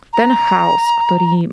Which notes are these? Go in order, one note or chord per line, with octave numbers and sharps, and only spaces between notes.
A#5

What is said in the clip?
ten chaos, ktorý